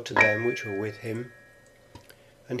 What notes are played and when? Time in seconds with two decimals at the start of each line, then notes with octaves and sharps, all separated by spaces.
0.16 G#6 A#6 D7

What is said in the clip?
to them which were with him. And